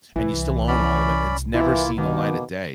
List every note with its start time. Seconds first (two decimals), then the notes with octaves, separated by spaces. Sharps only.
0.16 C2 E3
0.68 C#4 D5 B5
1.54 E3 A#3 E4 F4
1.98 B2 D#3 A#3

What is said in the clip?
and you still own all of it and it's never seen the light of day